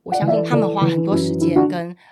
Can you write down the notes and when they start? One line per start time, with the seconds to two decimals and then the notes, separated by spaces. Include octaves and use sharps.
0.12 D5 F#5
0.22 E3
0.28 E5
0.32 A4 D5
0.52 E3 A4 D5
0.81 E3
1.11 F#2 E4
1.41 D3 E4
1.56 D4 F#4